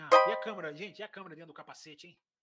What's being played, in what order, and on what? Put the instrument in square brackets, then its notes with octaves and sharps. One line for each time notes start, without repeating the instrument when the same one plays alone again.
[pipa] C5 D#5 G5 B5